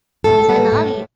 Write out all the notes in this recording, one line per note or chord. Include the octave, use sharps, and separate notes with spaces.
A2 A4
G3 B3
A2